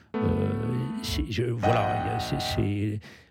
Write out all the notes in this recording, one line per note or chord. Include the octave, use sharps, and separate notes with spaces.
A3 B3
A#1 D#5 F#5 G5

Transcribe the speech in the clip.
euh, voilà, c'est